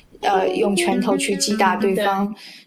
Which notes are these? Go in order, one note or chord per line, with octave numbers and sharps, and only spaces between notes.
G#4
G4
F#4
F#4
F4
B3
C#4
C#4
A3
G#3
A3